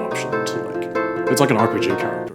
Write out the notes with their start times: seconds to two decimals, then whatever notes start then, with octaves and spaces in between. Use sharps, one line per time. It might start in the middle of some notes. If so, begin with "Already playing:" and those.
Already playing: F#3 A3 C4
0.11 C3 D#4 F#4
0.31 A2 A4 C5
0.53 F3
0.74 F3
0.95 A2 A4 C5
1.16 F3
1.27 A4 C5
1.38 F3
1.58 A#2 F4 A4
1.79 F3
1.90 D#4 F#4
2.00 F3